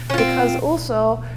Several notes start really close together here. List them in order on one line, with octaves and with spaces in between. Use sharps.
C#4 F4 C4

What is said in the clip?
because also